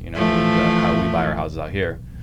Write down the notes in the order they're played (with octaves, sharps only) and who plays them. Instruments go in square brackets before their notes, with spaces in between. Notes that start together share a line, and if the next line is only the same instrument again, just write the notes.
[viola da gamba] E3 F3 A3